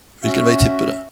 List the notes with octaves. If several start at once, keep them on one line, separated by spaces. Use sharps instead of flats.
C#4 F#4 E5